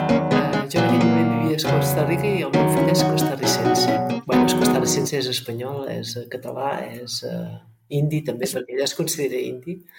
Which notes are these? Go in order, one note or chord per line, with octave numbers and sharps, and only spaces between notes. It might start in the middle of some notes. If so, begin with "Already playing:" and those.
Already playing: E2 D#3 F#3
A#3 C#4
G#3 B3
G#3
A#2 F#3 A#3
B3
A#3
E2 C#3 F#3
F#2 D#3 F#3 A#3 C#4
C#4 E4
D#4 F#4
D#4 F#4
E2 B2 F#3 E4 G#4
D#4 F#4
F#4
C#4 E4
A#3
E2 D#3 F#3 G#3 B3
G#3 B3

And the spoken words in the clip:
Uh, jo en aquell moment vivia a Costa Rica i el meu fill és costarricense. bueno, és costarricense, és espanyol, és català, és uh, indi també, és... perquè ella es considera indi.